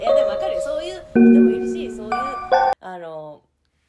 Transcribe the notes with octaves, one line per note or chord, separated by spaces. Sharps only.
C#5 D#5
A#3 F#4
F#5 D6
C5 F#5 G5 A5